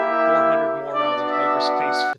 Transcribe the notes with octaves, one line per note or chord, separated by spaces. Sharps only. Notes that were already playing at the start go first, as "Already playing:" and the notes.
Already playing: A#3 E4 G4 E5
B3 D4 F#4 D5
E5
F#5